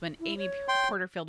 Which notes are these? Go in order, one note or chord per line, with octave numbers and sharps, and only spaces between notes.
E4
C#5
G5 C6